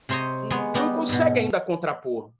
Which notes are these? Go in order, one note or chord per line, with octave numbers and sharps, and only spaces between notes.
C3 C4 C5 C#5 D#5
G#3 B3 C#5
G3 B3 D#4
G#2 B2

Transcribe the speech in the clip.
não consegue ainda contrapor.